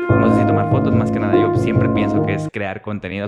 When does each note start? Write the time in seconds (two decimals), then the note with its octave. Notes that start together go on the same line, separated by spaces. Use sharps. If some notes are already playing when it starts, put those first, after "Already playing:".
Already playing: F4
0.09 A1
0.30 G#2
0.50 D#3
0.71 A1
0.92 A1
1.13 G#2
1.33 D#3 F4
1.55 A1
1.75 A1
1.95 G#2
2.16 D#3